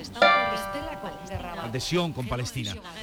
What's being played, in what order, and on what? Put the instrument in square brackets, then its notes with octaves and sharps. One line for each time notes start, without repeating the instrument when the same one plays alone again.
[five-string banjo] G3 D5 F5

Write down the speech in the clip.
estelako gerra adhesión con Palestina.